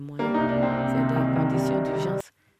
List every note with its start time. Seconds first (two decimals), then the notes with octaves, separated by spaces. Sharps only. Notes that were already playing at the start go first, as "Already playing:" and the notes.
0.19 G3 A#3
0.34 D#4
0.38 C2
0.49 D4
0.58 C3 C4
0.78 C3
0.97 C3
1.16 D#3
1.36 D#3
1.54 G3
1.74 C3
1.93 G3